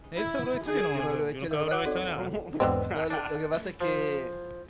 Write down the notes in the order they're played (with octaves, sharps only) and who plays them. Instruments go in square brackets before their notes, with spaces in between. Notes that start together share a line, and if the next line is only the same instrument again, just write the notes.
[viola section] E4
G#4
[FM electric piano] D5 E5
[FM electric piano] F#4 D6 F#6 [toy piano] C#5 F#5
[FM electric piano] C4 D#4 [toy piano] F#4 A4 D5
[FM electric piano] E2 G#2 [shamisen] D3 B3 C4 [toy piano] B4 D#5
[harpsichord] D4
F3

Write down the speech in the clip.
¿Él se aprovechó? Yo, Yo- no, yo yo aproveché, nunca lo que pasa- aprovecho de nada. No, lo, lo que pasa es que,